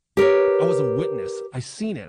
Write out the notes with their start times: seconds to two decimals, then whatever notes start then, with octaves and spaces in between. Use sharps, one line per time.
0.17 G4 A#4 B4 C#5